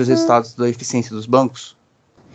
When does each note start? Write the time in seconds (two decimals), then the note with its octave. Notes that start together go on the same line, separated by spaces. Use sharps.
0.09 E4